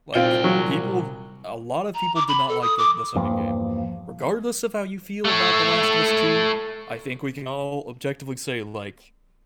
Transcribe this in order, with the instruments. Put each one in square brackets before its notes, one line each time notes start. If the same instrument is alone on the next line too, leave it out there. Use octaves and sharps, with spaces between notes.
[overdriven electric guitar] C2 G5 [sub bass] A#2 [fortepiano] C4 F4
[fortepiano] F#3
[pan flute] A#5
D6
B5
A4
D#6
D6
[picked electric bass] E2 G2 F3 A#3
[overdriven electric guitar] A3 C#5